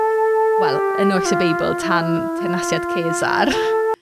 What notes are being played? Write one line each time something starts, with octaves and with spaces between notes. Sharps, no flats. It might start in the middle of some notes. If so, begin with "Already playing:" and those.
Already playing: A4
G4
F4
E4
F4
A4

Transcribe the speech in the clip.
wel, yn oes y Beibl, tan teirnasiad Cesar